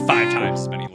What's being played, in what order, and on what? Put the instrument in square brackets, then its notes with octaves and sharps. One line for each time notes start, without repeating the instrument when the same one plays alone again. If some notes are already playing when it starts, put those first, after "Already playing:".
Already playing: [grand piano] C3 G3 D4
[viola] F4
[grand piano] C3 G3 C4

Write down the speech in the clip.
five times as many it's